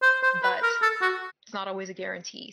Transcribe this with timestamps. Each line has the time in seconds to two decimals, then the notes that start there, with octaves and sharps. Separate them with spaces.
0.02 C5
0.23 C5
0.43 B4
0.63 A#4
0.82 A4
1.01 F#4